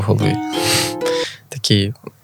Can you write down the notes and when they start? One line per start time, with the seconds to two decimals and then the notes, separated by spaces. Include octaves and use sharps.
0.20 D#4 F#5
0.53 F3 A4 G#5 C6
1.01 B4